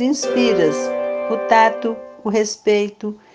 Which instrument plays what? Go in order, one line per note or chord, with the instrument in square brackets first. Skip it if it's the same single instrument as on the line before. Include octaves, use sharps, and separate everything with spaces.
[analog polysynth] B3 G4 C5 D5